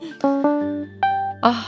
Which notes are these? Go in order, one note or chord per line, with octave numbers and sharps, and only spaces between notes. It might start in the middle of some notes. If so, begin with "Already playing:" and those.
C#4
D4
G5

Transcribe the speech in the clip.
아,